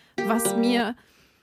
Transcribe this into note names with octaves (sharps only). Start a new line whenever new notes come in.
A#3 G4
G3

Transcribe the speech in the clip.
was mir